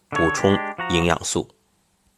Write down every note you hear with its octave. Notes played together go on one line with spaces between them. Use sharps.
D3 A4 C#5
G#3 D4 G4
F3 F#4 A#5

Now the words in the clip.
补充营养素，